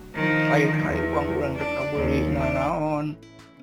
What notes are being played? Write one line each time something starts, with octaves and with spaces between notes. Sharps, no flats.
D#3 F3
E2
D4
D#2
D4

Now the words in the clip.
lain hari upang urang deka belion